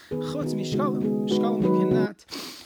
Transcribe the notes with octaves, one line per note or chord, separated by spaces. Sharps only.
D#3 B3 G#4 B4
D#3 B3 D#4 F#4
C#3 G#3 D#4 F#4
G#3 B3 G#4
G#3 D#4 F#4 B4
D#3 F#3 D#4 F#4 B4
C#3 B3 F#4